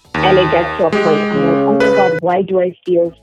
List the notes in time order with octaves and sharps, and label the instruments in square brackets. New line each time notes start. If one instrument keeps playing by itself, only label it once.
[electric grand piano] D#2
G#3 G4
[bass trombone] C#3
[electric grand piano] B4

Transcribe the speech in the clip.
And it gets to a point, I'm like, oh my God, why do I feel